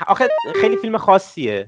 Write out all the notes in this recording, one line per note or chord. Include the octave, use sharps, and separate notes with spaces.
C#5
D#5
A#5
A#4
G4